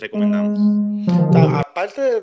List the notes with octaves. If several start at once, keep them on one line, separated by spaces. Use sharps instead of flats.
G#3
F3
D#3
C3
D#3